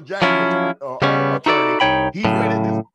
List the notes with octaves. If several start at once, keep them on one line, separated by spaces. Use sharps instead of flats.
F3 F#3 B3 C#4 E4 F4
C#3 G3 B3 C#4
D#4 E4 F#4 A4 C5 D5
C2 D#4 C#5 G5 B5
A2 C#3 F#3